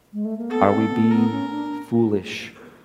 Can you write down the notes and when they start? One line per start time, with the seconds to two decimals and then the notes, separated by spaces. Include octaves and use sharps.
0.13 G#3
0.25 A3
0.37 A#3
0.50 B3 A4
0.71 C4
0.90 B3
1.11 B3 A#4
1.32 C#4
1.51 D4